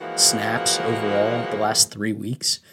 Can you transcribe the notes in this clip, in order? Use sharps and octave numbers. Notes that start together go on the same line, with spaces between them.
E3 F3 G#3 A#3 F#4